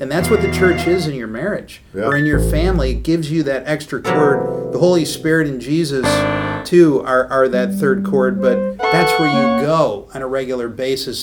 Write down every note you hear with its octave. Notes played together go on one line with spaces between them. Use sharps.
E2 B2 F5
A6
A1
C3 E3 F#3 A#3 B3 A4
G#1 A3 C4 D4 D5
G3
C5
A4 B4 F#5 C#6
A#3 C#5